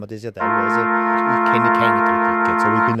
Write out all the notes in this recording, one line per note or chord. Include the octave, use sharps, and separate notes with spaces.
A3 F4 A#4